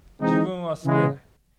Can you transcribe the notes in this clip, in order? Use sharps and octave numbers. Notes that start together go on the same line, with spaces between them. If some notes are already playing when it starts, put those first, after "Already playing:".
E3 G#3 C4 D#4
C#3 E3 G#3